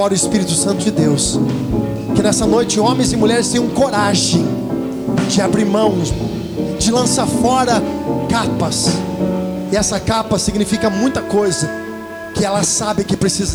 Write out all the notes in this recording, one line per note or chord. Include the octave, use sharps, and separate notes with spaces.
F3 A#3 C#4
F3 A3 C#4 F4
A#2 F#3 A#3 D4 F4
C3 D#3 G#3 B3
A2 F3 G#3 C#4
B2 G3 C4 E4
E3 G3 A#3 D#4
C3 E3 A3 C4
A#2 G3 B3 D#4
C#3 F3 A#3 D#4
A2 F3 G#3 C4
B2 G3 C4 E4
E3 A3 C4 E4
B2 G3 C4
F3 A3 C#4 F4
A2 F3 A#3 D#4
A#2 F3 G#3
D#3 F#3 A#3
C3 E3 G3 B3
B2 G#3 B3 E4
E3 G#3 C#4 F4
C3 F3 A#3 C#4
A2 E3 G3 B3
F#3 A#3 C#4 F4
F#3 A#3 D4 F4